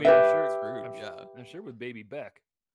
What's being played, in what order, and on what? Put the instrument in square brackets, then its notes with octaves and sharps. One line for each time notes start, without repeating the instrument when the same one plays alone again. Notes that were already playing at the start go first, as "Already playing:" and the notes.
[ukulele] G4 B4 E5